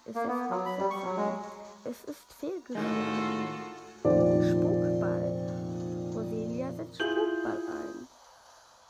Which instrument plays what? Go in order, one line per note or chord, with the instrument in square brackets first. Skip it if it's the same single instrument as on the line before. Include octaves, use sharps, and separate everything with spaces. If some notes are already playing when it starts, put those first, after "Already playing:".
[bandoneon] A#3
B3
F#3
B5
G3
C#6
F#3
G#3
[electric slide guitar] A2 D#3 G#3 [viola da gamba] F4 F#4 A4
[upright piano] F1 A#2 D#3 C5 D5
[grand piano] E4 F4 G#4 G6 F#7